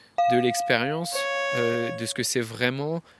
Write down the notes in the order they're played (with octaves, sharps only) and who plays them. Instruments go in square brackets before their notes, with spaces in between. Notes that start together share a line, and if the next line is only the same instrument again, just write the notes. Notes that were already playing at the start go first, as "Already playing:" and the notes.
[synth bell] F5
[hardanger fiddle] C#5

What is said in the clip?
de l'expérience euh, de ce que c'est vraiment